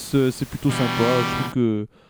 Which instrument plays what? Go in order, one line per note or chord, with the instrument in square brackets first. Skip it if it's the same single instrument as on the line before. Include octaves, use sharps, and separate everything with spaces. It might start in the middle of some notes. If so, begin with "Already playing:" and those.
[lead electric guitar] B2 E3 [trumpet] G3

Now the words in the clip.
Euh, c'est plutôt sympa. Je trouve que